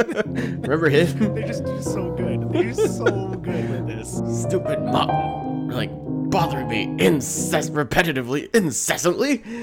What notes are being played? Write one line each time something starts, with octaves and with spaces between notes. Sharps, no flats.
F2 C#3
F#1
F2 C#3
F#1 C5
C#5
F2 C#3
C5
B1 B4
A#2 F#3
B1
A#2 F#3
B1
A#2 F#3
B1
A#2 F#3
D2 D5
D#5
C3 D#3
F#5
D2 G5
C3 D#3
D2
C3 D#3
D2 G#5
C3 D#3
F#2
D#3 F#3 B3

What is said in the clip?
Remember him? they just do so good. They do so good with this. Stupid mop. Like bothering me incess repetitively, incessantly,